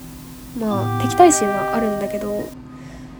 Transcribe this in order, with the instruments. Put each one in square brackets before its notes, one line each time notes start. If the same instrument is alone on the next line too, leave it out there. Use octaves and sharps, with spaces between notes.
[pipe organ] A2 B3 D6 [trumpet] G4
[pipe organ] D#5